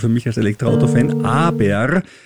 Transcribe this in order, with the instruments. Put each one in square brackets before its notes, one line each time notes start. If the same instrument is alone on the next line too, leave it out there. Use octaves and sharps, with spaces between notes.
[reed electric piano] D3 [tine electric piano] A#3 A4 A#4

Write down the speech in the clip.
für mich als Elektroauto-Fan, aber